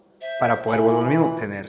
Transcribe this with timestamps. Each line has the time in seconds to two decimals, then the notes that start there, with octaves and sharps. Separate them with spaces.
0.21 C5 E5
0.67 E4 G#5 B5
1.06 E3 F4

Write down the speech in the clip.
para poder volver lo mismo, tener